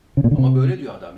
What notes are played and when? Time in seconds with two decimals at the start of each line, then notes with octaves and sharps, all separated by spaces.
0.17 C#3
0.24 A#2
0.31 D3
0.38 C3